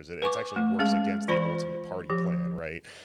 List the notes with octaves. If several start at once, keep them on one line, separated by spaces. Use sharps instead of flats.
B4 G#5 C#6 D6
A3
G#3 C#4 G#4 F5
E3 F4 C5 D5 B5
F3 G4